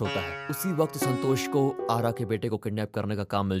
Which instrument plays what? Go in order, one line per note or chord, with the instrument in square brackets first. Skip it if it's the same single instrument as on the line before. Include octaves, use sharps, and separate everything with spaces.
[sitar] C#3
[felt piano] C#4 [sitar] F#4
[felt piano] G4 B4